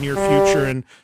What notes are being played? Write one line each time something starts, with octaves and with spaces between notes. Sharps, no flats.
G3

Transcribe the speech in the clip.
near future. And